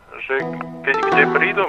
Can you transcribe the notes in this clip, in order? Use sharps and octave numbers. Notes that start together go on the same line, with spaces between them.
E3 B3
A4
G4
E3 B3 F#4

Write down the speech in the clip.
že keď kde prídu